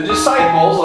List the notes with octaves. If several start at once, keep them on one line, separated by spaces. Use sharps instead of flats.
D#4 D#6
E3 G#5